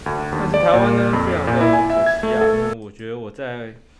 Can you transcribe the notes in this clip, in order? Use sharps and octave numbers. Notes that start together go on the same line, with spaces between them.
D2
D#2
D5
A#2
F2
A#2
E4
G#5
E5
G#6
A3
A4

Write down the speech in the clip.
但是台湾呢，非常的可惜啊，因为我觉得我在